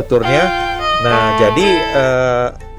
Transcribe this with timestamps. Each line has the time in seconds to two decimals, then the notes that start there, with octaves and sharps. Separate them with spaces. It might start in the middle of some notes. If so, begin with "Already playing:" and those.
0.22 F4 G5
0.81 D#5
1.10 A3
1.60 E4 A4